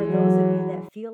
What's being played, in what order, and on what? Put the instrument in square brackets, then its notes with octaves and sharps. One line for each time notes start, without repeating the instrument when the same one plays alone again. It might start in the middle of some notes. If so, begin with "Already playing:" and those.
Already playing: [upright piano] E3 G#3
[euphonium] F#3